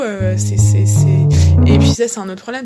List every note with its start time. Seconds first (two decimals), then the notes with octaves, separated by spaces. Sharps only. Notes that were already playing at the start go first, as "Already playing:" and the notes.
0.20 G#2
0.58 G#2
0.95 D3
1.32 F2
1.58 B3
1.69 D3 A3 C#4